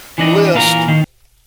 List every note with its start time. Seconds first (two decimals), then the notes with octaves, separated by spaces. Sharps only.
0.18 E3 D4 D#5
0.54 A#2 E3 F5 A#5
0.88 D#3